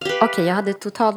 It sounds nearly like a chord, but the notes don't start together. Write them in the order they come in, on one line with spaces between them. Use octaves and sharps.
F5 G4 B4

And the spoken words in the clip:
Okej, jag hade totalt